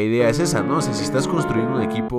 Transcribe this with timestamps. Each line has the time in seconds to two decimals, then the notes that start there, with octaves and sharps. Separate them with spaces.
0.20 D3
0.39 F3
0.59 C#4
0.79 G#3
0.98 D3
1.19 F#3
1.38 F4
1.57 A3
1.78 A2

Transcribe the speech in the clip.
idea es esa, ¿no? O sea, si estás construyendo un equipo,